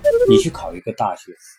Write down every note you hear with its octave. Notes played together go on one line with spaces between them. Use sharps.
D5
A#4
B4
G4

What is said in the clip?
你去考一个大学，